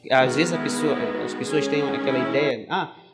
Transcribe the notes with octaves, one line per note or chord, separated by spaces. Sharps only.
D#3 G#3 B3 F#4
E4
E4
F#4
D#3 G#3 C#4 G#4
G#4
E4